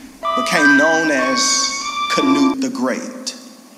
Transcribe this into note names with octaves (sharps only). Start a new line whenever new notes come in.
E5 B5 D6 D#6
G6
C#6
D6
D4 E4 F4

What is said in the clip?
became known as Canute the Great.